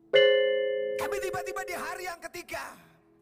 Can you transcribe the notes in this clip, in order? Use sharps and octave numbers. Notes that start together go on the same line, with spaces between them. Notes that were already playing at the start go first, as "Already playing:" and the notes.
G#4 C5 C#5 A6 C7 F#7